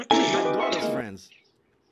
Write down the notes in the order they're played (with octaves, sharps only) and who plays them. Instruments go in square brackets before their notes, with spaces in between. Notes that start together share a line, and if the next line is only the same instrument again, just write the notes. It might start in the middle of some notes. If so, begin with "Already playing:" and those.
[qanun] E4 D5 D6 [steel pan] A4 A#5 [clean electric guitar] G#5
[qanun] C4 D#4 F4 [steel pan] G4
[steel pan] B4 D6
E5 C6 C#6
[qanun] G#3 A#3